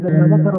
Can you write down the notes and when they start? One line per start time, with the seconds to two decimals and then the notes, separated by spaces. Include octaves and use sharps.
0.08 D#3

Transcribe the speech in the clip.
لما ذكر